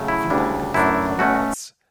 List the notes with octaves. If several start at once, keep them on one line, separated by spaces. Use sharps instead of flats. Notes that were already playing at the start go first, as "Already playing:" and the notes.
Already playing: C#3 F#3 A3
E4
D2 C#3 G3 D4
F#2 E3 A3 D4 E4
B2 A3 C#4 F#4